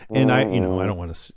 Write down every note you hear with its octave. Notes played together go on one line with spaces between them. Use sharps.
A2
F#2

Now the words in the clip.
And I, you know, I don't want to.